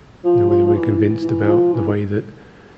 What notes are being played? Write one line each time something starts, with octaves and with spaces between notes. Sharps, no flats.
F3
F3
F3
E3
E3
E3
F3
E3